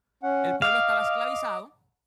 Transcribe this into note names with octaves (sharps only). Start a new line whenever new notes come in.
C#4 F#5
D#5 F5 D6